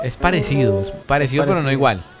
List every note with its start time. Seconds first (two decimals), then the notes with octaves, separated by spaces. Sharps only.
0.20 C#3
0.32 G#3
0.43 F#2
0.54 G3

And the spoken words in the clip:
Es parecido, es parecido, pero no igual.